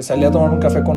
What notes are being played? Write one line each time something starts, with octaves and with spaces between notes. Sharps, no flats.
F2 F3 A#3 D#4
A#4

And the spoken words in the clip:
salí a tomar un café con